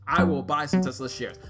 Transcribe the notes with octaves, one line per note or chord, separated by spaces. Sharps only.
F#2 F#3
F#3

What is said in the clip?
I will buy some Tesla shares.